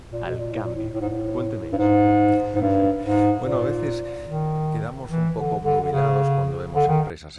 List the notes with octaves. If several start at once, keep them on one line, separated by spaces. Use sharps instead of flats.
A#2
B2
A#2
A2
A#2
A2
A2
G#2
A2
G2
G#2
G#2
G2
G#2
A#2
D#3
E3
D3
D3
D3
C#3
D3
D#3